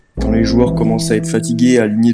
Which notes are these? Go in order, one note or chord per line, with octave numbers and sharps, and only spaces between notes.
A#1 G#3 C4
E3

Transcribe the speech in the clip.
quand les joueurs commencent à être fatigués, à aligner